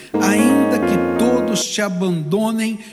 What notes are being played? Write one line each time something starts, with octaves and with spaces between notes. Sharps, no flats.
G#2 A#3
C#4
D#4
D#4
F2 F4
D#4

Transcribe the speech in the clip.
Ainda que todos te abandonem,